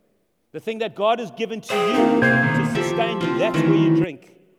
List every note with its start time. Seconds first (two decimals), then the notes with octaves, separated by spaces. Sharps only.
1.70 G#4 C5 E5 G5
1.94 A#3 C4 D#4
2.22 C3 A#3 F4 C5 G6 G#6
2.42 B2 D#3 A3
2.75 F3 G4 A4 E5
3.21 F3 C4 F4
3.54 D#3 E3 F#3 A3